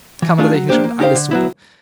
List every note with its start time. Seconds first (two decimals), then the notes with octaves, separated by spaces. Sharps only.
0.22 E3
0.38 A3 D4 F4 G#4
0.54 F#3
0.69 A#3 D4 G4 C5
0.84 A#3
1.00 D#4 G4 C5 F5
1.15 D3
1.31 F#3 B3 E4